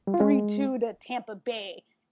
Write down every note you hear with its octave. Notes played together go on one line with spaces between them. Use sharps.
G3
F4
G#3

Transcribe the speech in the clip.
3 2 to Tampa Bay